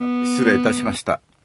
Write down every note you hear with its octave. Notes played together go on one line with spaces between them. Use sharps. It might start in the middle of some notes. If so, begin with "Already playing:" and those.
Already playing: B3